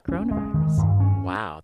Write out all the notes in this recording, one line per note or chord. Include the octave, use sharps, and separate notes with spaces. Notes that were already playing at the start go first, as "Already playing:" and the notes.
C#4
G#3
D#3
G2
C#4